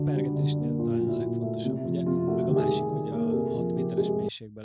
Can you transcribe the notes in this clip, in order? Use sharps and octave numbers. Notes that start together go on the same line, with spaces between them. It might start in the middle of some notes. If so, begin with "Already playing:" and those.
Already playing: D3 F#4
G3
D3
A#3
A#2 F4
F4
F#3
E4
A#2
A3
C3
F3
C3 F4
A3 F#4
D#3 G4
G#4
G4
G3
D#3
A#3
A4
C3 G#4
F3
C3 G4
G#3